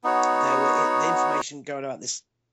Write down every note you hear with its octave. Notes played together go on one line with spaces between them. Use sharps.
B3 D#4 F#4 C#5